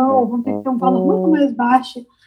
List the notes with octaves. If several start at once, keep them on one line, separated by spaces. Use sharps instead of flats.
G#2
G#2
F#3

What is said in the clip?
Ou vão ter que ter um valor muito mais baixo